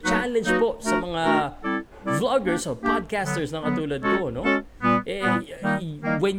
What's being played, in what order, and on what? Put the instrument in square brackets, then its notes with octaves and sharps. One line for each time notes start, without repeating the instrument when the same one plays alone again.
[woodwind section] F#3 A#3 D#4 F#4 B4
F#3 A#3 D#4 F#4 B4
A3 D4 F#4 A#4
A3 D4 F#4 A#4
G3 C4 E4 A4 D5
G3 C4 E4 A4 D5
A#3 D4 G4
A#3 D4 G4
D3 F#3 B3
D3 F#3 B3
G#3 C#4 F#4 A4 C#5
G#3 C#4 F#4 A4 C#5
A#2 G3 B3
A#2 G3 B3
D#3 G3 A#3 D#4
D#3 G3 A#3 D#4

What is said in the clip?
challenge po sa mga vloggers o podcasters na katulad ko, no? Eh, when